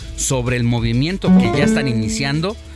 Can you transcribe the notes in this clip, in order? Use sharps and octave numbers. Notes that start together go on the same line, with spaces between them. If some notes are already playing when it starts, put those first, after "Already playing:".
F#3
B3
F4
D3
A3